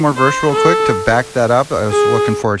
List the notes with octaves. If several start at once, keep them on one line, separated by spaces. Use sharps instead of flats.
C5
A4
G#4